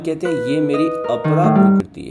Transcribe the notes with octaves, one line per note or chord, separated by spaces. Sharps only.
B4
D#5
A#4
D#3
A2
G3